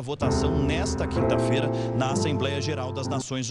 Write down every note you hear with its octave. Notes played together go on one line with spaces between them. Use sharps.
E1 D2 C3
A#2 A3 C4 E4 G4
G2 F3 A3
C3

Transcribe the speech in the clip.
votação nesta quinta-feira na Assembleia Geral das Nações